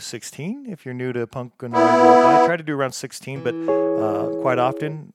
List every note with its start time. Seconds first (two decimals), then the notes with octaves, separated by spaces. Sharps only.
1.73 B3 E4
3.36 E3
3.68 G#4 C#5